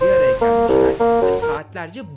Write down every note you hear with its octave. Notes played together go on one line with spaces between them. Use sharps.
C5
A#3
C2
A#3
F#2
A#4